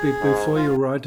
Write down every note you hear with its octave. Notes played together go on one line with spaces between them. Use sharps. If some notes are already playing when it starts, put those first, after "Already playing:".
Already playing: G#4
G#2
F4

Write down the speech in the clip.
be, before you write